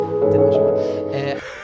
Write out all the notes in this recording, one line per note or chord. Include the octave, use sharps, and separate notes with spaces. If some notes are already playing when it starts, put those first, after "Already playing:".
Already playing: G#2 E3 G#4 B4
G#2 E3 A4 C#5
A4 C#5
B4 D#5